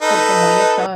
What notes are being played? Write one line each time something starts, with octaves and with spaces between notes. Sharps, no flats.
D#4 A4 B4